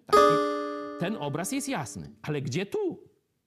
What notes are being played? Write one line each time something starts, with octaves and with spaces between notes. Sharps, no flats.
D4 G#4